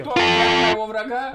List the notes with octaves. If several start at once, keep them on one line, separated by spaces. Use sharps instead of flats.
F4 A4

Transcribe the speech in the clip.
кто враг моего врага?